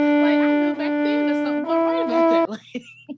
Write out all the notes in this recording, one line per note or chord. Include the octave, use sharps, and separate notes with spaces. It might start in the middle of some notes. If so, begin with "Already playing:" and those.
Already playing: D4
D4
E4
E4